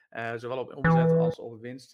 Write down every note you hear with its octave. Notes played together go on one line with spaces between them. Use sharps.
E3